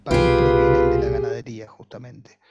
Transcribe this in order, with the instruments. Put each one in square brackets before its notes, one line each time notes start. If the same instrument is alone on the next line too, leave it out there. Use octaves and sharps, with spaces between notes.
[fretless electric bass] C2 B2 [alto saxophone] F4 [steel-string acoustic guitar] G4 G#4 [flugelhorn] B4